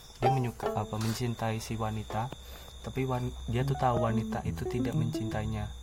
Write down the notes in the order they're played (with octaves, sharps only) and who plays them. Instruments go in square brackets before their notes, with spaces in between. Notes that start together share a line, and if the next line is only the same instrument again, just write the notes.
[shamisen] A3 D#5 G5
A3 G#4
F3
[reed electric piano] C#3
F#5
D#5
A3
E2
F#4
C4
D#3
E4
D2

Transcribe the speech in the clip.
dia menyuka apa mencintai si wanita tapi wan- dia tuh tahu wanita itu tidak mencintainya